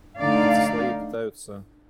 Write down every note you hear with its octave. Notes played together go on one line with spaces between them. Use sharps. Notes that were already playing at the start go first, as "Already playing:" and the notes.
D3 A3 D#4 D5 F5